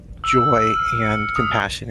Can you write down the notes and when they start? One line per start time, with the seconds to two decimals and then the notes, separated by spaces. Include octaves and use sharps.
0.24 E6
0.75 F6
1.05 C#7
1.36 D#6